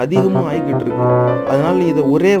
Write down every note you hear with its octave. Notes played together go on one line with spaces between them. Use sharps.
C3 B3 C#4
C3
D#4 F4
C3
B2 A4 B4
B4 C#5
C5 D5
B4 C#5
A4 B4
A4 B4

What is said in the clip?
அதிகமும் ஆகிக்கிட்டு இருக்கு. அதனால் இதை ஒரே